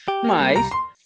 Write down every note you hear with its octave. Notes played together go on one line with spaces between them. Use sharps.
G4
A#3
G3
C2 A#5
C6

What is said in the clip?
Mas